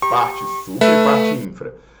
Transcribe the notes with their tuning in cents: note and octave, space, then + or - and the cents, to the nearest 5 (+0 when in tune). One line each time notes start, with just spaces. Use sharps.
G4 +0 A#5 +10 C#6 -35
A3 +0 B4 +0 E5 +0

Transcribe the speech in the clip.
parte supra e parte infra,